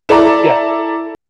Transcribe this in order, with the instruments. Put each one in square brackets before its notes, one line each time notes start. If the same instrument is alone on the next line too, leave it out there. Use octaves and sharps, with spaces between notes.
[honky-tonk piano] E4 A4 D5 A#5